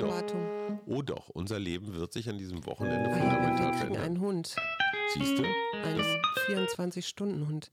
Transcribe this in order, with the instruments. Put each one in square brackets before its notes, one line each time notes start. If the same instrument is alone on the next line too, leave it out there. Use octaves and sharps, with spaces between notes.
[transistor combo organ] G#3
[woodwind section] D#2 D5 G#5 [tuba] B2
[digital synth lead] C3 [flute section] E4 G5
[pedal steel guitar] E5
G5
G#4
C#4
A#4
G#3
D5
D#6
C5
A#4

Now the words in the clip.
Erwartung. Oh doch, unser Leben wird sich an diesem Wochenende Ach ja, wir, fundamental wir verändern. einen Hund. Siehst du? Einen 24-Stunden-Hund.